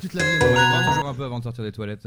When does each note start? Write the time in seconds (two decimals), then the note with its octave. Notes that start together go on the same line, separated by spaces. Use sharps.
0.19 C5 G#6
0.41 B2 B4
0.56 A#5 F#6 G#6 F7
0.87 A#5